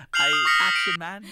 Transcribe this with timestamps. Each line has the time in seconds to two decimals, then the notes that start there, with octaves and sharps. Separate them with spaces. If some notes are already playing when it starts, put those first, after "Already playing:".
0.14 F6 G6 C7 F7 F#7
0.33 D#6
0.45 C#6 D#6 F6 A#6 B6 C#7
0.76 D7